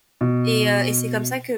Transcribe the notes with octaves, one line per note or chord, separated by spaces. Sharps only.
B2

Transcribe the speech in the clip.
et, euh, et c'est comme ça que